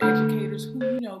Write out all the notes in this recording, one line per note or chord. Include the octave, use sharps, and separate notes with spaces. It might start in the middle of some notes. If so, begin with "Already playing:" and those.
D3 A3 D4 A4
C5